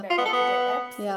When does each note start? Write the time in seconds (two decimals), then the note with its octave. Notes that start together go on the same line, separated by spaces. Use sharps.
0.10 F4
0.17 B3
0.25 A4
0.33 B3